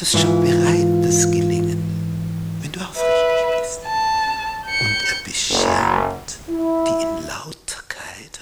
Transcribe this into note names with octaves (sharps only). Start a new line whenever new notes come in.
G#2 E3 F4
B4 E5
A5
G6 C#7
F#1
E4